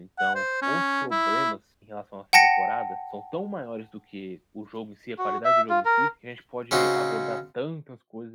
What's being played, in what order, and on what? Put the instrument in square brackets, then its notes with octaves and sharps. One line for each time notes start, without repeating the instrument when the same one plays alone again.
[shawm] F#5
C5
C#4
E4
[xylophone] F#5 G5 A5 A#6 C#7
[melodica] F#4
E5
F4
A#4
[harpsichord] C#3 C4 D#4 F#4